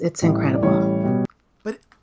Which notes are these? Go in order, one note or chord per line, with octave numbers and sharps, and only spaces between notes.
A1 A2 E3 G3
D5
A1 A2 E3 G3 C#5
B2 G3